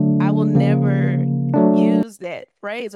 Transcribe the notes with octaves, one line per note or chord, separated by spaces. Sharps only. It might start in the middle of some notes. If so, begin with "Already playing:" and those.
Already playing: D3 F#3 A3 D4
C#3 F3 A#3
F#3 A3 D4